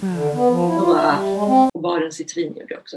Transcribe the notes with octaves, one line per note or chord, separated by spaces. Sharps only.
D3
B3
F3
E4
F4
E5
G3
G#3
C4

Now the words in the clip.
Ja. Då bara, och bara en citrin gjorde jag också.